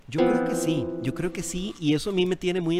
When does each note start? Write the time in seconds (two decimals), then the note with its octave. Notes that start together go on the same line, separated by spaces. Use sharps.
0.18 E3 F3 B3 C4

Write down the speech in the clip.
Yo creo que sí, yo creo que sí, y eso a mí me tiene muy